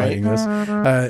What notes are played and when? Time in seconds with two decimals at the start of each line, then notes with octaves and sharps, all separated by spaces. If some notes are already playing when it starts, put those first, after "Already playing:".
0.23 A3
0.46 G#3
0.67 G#3